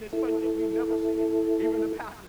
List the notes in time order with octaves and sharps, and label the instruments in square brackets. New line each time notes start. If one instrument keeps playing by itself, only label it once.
[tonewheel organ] E4 A4